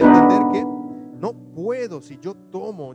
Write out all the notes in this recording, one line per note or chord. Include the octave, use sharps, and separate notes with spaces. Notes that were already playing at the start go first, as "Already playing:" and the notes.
B3 D4 D#4 B4